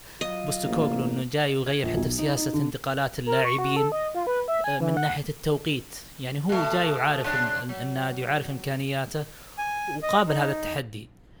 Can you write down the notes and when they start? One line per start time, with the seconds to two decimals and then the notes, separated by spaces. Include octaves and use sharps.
0.21 F#3 F4 D#5
0.64 A1 A#3
1.66 G#6
1.83 A#1
1.97 B1
2.19 D#4
2.36 D#4
2.53 D3
3.26 A#4
3.45 C#6
3.58 F#4
3.76 A4
3.92 D#5
4.15 F4
4.27 B4
4.48 E5
4.64 G#5
4.80 E3
4.97 F#5
6.49 B2 A3
7.24 C3 D4
7.69 F#3
9.58 G#5
10.03 D#5
10.26 D#4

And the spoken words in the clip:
بوستوكوغلو إنه جاي يغير حتى في سياسة انتقالات اللاعبين. من ناحية التوقيت. يعني هو جاي وعارف ال- ال- النادي وعارف إمكانياته وقابل هذا التحدي.